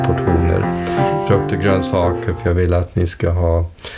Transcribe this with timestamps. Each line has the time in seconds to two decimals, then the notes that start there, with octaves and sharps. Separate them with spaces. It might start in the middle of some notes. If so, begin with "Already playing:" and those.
Already playing: C3 F4
0.16 G4
0.27 F2
0.39 G4
0.63 F2 F4
0.89 F4
0.97 G3 G4
1.32 D3 G4
1.67 C4
2.02 A#2 A4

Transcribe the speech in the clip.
portioner frukt och grönsaker för jag vill att ni ska ha